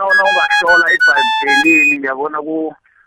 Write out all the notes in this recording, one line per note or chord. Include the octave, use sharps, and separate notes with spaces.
G#6
G#5
G#5
F#6
A#6
F#6
A5
G#5
D#7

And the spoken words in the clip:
ungahlola ebhayibhelini ngiyabona ku